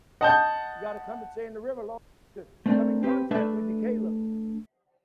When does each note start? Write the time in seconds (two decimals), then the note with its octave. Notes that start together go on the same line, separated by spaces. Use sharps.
0.21 D#5 F#5 A5 G6
2.66 A3 C4 D4 A#4
3.03 C4 G4 B4
3.31 A3 D4 A4 B4 E5